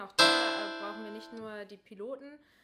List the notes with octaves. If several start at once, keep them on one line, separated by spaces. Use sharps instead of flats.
D4 E4 C5